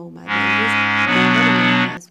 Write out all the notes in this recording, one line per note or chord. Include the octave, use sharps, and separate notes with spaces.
G#2 G#3 C#4
B2 F#3 B3 D4